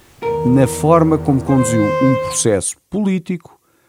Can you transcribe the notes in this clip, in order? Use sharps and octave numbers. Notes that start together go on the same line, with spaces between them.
E2 D#3 A#4
C5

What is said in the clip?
na forma como conduziu um processo político